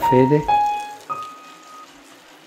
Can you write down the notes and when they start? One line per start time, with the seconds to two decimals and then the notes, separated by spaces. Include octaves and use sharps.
0.02 A#5
0.48 G#5
1.10 D#6